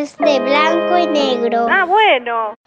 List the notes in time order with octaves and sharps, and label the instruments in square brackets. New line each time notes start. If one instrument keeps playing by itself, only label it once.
[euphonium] G#3 [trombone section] E4 C5 [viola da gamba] D#5 [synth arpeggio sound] E5